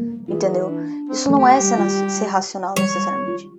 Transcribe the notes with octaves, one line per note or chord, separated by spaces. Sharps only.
E3 G#4
D4
C4
G4
G3
C#5